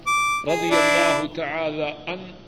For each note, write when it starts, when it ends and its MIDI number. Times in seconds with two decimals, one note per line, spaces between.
0.07 0.39 86
0.48 0.67 68
0.71 1.20 62
0.71 1.20 64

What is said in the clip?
رضی اللہ تعالی ان